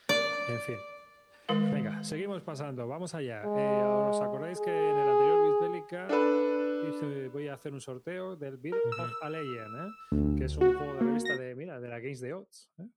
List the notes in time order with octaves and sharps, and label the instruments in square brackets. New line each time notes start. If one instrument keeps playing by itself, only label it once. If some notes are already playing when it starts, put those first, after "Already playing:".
[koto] D5
[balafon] D#3 G#3 A#4 F5
[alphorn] G#3
G#4
[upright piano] D4 A4 B4
[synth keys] A#4
E6
D2
F#4
A#3
A#6